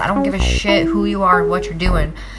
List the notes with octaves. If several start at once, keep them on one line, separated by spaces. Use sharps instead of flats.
C#4
B1
E4
G#4
F1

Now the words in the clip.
I don't give a shit who you are and what you're doing.